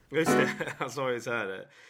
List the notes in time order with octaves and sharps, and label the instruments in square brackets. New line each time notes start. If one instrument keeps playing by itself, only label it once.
[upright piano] D3 G#3 B3 F#4